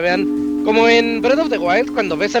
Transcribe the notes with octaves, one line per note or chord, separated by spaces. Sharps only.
B3 D4 G#4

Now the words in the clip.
vean como en Breath of the Wild cuando ves a